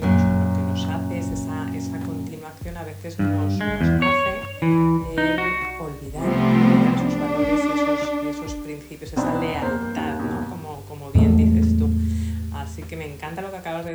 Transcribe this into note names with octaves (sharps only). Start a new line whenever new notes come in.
F#2 A#2
G2
G#3
E2
C#5
E3
D#4
F#4
C3 F3 G3 A3 B3 C4
D4
B2 B3 C4 D4 D#4
F2 A#3 C5
D#2
D#2 B2
E2 A2 G#3 A3